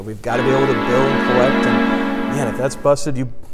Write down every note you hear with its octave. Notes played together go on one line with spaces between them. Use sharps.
G#3 A#3 C#4 D4 E4 F#4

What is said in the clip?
We've got to be able to bill and collect and man, if that's busted, you